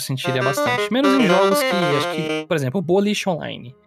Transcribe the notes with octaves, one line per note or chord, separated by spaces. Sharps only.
F3
G3
D4
B3
G#3
G3
D#3
F3
G3
D4
C4
F3
F3
D3
F3
D#3
D#3